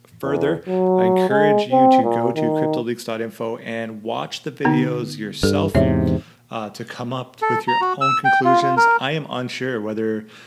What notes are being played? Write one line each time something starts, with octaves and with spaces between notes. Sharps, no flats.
E2
F#3
G#3
C4
A#2
D#3
D3 B3 D#4
G2 A4
E2 G#2 C3 C#5 E5
A4
A#5
F#4
E6
G5
F4
F4
A#4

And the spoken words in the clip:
further. I encourage you to go to cryptoleaks.info and watch the videos yourself. Uh, to come up with your own conclusions. I am unsure whether